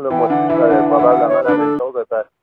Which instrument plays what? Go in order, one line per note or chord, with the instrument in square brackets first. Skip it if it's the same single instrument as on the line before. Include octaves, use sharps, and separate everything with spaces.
[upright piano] E3 E4 [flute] G5
[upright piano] D3 D4 [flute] F#5
[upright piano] E3 E4 [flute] E5
[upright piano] D3 D4 [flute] F#5
[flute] F#5
[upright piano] E3 E4
[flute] F#5
C#5
[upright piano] D3 D4 [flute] B4
[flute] A4